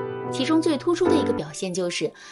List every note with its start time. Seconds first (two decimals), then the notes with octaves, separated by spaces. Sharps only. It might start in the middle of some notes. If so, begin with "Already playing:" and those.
Already playing: B2 G4 A4 B4
0.24 B2 B3
1.05 G2 G3 B3 A4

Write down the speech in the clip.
其中最突出的一个表现就是，